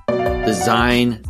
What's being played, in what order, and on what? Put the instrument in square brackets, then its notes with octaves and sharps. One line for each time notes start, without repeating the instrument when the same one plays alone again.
[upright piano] B2 F#3 D5
F5
D5
F5
F#5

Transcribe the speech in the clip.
design